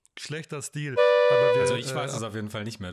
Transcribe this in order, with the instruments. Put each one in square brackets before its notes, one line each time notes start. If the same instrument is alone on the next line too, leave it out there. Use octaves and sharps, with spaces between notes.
[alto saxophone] B4 [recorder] D5